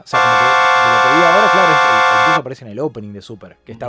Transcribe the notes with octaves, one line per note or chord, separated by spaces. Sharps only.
C5 F5 F#5 A5 C#6 D6